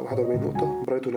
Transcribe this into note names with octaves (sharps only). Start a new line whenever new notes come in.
B2 C#5
D#5
C#2
F#3 G#5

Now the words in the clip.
41 نقطة. برايتون